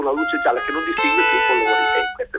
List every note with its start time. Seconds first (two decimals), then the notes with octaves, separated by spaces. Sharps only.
0.17 F5
0.56 G#4
0.98 A4 C5
1.18 B4
1.67 F#5